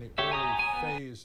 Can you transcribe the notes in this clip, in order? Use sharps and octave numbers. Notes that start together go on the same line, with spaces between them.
G4 C#5 E5
G#5 A#5 D#6
G#5
B3